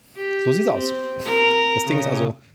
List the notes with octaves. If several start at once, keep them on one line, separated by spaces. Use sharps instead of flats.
G4
C4
A#4
C#3